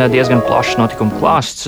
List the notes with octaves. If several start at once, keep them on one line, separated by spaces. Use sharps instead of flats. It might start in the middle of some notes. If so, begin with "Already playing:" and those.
Already playing: A2 F#3 A3 G#4 A4
E4
D#5
C#5
C#5
C#5
F#4
E2 D#3 G#3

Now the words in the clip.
eh, diezgan plašs notikumu klāsts.